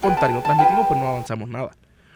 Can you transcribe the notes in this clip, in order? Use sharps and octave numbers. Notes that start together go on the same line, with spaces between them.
F4 G#4 B4 G5
A5
A5
F4 G#4 B4 G5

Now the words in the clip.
contar y no transmitimos, pues no avanzamos nada.